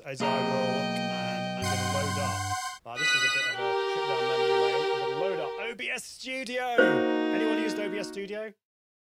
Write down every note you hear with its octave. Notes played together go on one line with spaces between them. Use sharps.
B1 A#3 G#4 D#5 G5 A#5
G2 F#5 C6 G6
D#6 F#6 B6
G4 A#4
A#3 D#4 F#4 C5 C#5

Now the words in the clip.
is I will and I'm going to load up. Uh, this is a bit of a trip down memory lane. I'm going to load up OBS Studio. Anyone used OBS Studio?